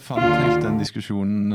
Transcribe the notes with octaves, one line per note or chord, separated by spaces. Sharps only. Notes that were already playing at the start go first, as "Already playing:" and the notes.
D#2 D3 F4